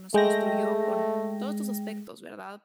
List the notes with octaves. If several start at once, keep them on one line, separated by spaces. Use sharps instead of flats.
G#3 A3 G5 A#6